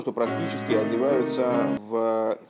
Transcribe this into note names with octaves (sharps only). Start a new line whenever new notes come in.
A2 G#3 C#4 F#4
C3 D#3 A3 D#4
C3 D#3 A3 D#4
C#3 G#3 C#4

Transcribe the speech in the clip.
что практически одеваются в,